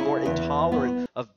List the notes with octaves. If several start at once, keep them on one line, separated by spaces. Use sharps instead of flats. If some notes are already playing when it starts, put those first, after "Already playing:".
Already playing: C#3 E4
E2
B3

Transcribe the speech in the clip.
more intolerant of